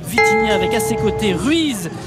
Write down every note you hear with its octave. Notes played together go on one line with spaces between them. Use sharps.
A4 G#5 C7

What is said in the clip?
Vitinha avec à ses côtés Ruiz